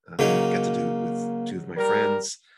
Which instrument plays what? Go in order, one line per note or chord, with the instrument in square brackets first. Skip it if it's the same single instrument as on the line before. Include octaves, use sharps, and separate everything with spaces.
[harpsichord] C#3 F#3 D#4 [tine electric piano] A#3
[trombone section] G3 A#4